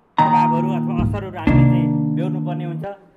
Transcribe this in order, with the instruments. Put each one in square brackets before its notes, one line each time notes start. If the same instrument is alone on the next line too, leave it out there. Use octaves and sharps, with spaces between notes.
[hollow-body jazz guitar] A#2 D#3 A#5
[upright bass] G#2
[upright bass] C3 D#4 [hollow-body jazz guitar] D#3 A#3 D4